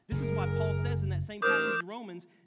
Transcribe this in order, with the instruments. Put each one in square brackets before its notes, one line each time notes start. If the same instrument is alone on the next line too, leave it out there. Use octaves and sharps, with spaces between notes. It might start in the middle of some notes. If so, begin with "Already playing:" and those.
[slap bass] F#1 A2 [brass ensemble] G#4 A#4
[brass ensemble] A1 D#4 C5 [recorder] A#4 [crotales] D6 D#6 G6